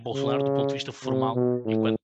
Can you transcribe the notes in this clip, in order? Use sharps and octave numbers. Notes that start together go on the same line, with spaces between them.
C#3
C3
B2
A2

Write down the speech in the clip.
Bolsonaro do ponto de vista formal, enquanto